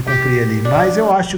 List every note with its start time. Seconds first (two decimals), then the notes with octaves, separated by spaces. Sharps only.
0.07 G4
0.65 D4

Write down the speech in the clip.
cumprir ali. Mas eu acho